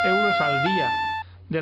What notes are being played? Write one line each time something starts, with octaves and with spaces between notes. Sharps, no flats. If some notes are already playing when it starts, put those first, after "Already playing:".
Already playing: F5
A5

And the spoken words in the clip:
euros al día, de